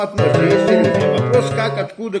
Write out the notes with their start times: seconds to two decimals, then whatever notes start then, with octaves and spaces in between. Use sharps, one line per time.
0.18 B2 D3
0.34 C#3 E3
0.50 E3 G3
0.68 F#3 A3
0.84 E3 G3
0.94 G3
1.00 D3 F#3
1.18 B2
1.33 C#3
1.51 C#3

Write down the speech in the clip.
относится, есть иллюзия. Вопрос, как, откуда,